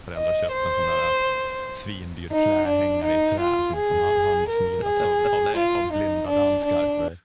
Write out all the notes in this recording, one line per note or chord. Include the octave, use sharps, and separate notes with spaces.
D#5
C5
D#4
D4
D#4
F4
G#4
A#4
G#4
F4
D#4
D4
D4